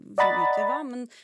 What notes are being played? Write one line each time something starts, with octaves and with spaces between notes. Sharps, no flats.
D5 D#5 F#5 A#5 B5 A6